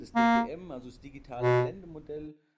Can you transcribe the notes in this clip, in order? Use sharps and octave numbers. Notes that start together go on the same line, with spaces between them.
A#3
B2